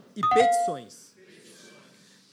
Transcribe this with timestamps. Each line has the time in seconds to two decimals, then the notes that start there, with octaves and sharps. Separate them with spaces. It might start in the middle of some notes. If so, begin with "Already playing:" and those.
0.23 D#6
0.31 F#5
0.40 F5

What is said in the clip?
e petições. petições.